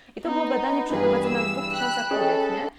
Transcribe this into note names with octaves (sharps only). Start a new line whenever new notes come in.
B3 D#4
G2 E3 G3 G#4 B4
E6
G5 B5 F#6
C#4 G#4 A4 D#5